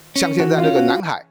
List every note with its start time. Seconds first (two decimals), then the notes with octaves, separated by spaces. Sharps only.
0.16 C#4
0.40 E3 F#4
0.58 F4
0.64 C#4
0.76 F#4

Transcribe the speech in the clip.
像现在那个南海